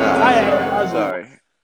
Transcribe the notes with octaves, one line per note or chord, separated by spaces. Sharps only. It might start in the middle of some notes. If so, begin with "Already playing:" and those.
Already playing: F2 C3 D#3 G#3 C#4
E5
F#5
A2 F3 G#3 C4